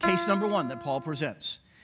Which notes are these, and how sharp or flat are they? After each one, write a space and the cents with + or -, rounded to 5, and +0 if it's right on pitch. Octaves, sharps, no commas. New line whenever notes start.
F4 -35